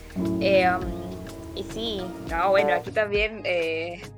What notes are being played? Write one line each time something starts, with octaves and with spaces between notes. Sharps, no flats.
F#2 A2
D3